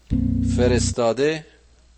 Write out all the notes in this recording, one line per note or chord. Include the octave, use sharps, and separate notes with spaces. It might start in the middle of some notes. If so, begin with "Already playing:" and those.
B1 F#2 A#3 C4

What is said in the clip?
فرستاده